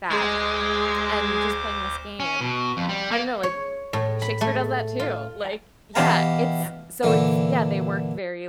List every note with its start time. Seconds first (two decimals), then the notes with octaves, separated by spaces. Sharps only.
0.11 D2 G#3 G#4 C5 D6 G#6
2.20 C#4
2.41 B2
2.77 F2
2.89 G3
3.11 A#3
3.43 C#5
3.93 A2
4.22 B5
4.41 A3
4.99 F4
5.95 B2 E3 G4 F5
7.03 A#2 D3 E3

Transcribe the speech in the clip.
that. And just playing this game, I don't know, like Shakespeare does that too. Yeah. Like, Yeah. yeah, it's Yep. so it's yeah, they work very